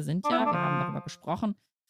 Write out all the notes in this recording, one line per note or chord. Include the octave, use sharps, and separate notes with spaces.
D4
E4
A3
D4
F3